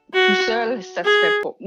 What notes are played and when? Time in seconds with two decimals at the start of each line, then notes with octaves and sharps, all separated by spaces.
0.13 F#4
1.04 G#4